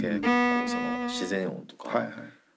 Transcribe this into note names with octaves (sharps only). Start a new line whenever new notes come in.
B3
B3